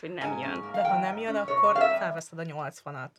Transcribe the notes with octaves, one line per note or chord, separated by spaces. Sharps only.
G#2 G#5
C#4
A#3
F5
E3 G5
G#2
C#4
C3 C#5
C4
F5
E5
G3